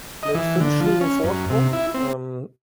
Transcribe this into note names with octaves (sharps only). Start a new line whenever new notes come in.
D#5
E3
D3
F3
C#4
F#2
C3
E4
C4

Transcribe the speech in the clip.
mit fünf Schlägen Vorsprung, ähm,